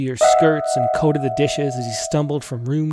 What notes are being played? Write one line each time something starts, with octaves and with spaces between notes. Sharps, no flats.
D#5 E5 F#5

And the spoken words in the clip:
your skirts and coated the dishes as he stumbled from room